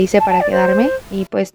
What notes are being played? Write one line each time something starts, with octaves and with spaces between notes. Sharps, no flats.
A5
A5
D5
C5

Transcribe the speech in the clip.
hice para quedarme y pues